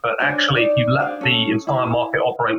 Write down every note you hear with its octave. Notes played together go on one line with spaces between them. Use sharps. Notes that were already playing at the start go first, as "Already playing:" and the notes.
D4 C5 C#5 G#5
D#4 D5
D4 G#4 C5 F5
C#4 A4
E4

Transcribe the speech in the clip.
but actually, if you let the entire market operate